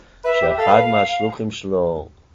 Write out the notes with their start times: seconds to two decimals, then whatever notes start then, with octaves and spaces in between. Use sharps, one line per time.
0.24 B4 E5
0.43 G4
0.59 A4 F5
0.67 B4